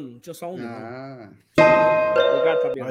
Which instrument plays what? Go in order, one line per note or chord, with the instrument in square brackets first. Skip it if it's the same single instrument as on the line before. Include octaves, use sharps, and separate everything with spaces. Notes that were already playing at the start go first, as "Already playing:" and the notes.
[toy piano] A#4 A5 [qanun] C5 D#5 C6
[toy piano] B4 C#5 E5